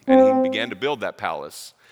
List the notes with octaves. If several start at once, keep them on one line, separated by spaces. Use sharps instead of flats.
C4